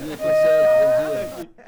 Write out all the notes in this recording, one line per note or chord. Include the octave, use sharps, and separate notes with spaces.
D#5